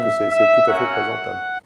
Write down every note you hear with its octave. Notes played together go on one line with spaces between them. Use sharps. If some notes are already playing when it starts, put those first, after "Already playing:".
Already playing: E5
E5
A#3 C#4 F#4 F#5